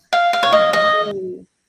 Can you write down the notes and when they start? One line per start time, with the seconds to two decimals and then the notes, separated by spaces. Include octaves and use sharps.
0.13 F5
0.33 F5
0.43 C#5
0.53 D#5
0.73 D#5